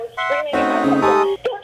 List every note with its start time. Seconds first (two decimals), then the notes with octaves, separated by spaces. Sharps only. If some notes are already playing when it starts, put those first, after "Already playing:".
0.18 E5 F#5 C6
0.53 A3 C4 C#4 D#4 F#4
0.84 C#3 C4 C#4
1.02 G#3 G4 A4 G#5 A#5 C#6 D#6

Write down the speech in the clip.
was screaming at my son, like, Don't